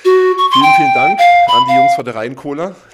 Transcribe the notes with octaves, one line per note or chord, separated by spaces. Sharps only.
F#4
C#6
C6
G5
F5
B5
F5